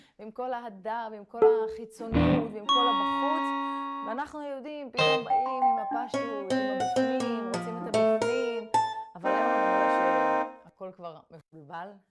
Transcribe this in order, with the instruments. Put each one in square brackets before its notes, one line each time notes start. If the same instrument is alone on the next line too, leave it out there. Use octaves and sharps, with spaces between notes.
[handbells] A4
[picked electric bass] D#1 E2 D4
[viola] C#4 A#5 [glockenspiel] C#6
[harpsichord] D#3 [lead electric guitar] C5 D#5
[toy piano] G5
C6
G5
D#5
D4
[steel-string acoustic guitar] C#4
C4
F#5
C4
A#3
F3
A3
A#4
A5
[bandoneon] A#3 C4 D#4